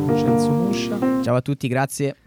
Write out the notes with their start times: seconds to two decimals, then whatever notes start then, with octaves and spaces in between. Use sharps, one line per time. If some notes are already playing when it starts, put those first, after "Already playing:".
Already playing: G2 D3
0.09 A#3
0.28 A#3
0.64 C2 A#2
1.02 C4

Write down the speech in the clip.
Vincenzo Muscia, Ciao a tutti, grazie.